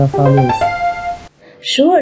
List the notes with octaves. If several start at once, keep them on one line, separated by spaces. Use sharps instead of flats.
G4
C5
G5
A5
F5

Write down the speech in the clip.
our families? Sure,